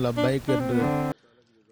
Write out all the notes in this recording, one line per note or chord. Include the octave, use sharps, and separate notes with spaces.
D4
D4
C4
B3
D3
C4